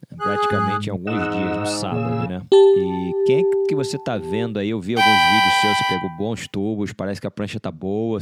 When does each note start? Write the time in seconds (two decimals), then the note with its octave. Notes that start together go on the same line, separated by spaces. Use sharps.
0.20 G#4 F#6
0.51 G#2
1.07 G#2 D#5 F#5 E6
1.91 A#2 C#3 G#4 E6
2.52 G4 A5
4.97 G5 B5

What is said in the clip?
praticamente em alguns dias, no sábado, né? E quem é que você tá vendo aí? Eu vi alguns vídeos seus, você pegou bons tubos, parece que a prancha tá boa,